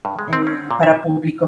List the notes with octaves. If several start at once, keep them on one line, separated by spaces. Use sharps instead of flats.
G2
G#3
C4
C#4
A#2
E5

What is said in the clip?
eh, para público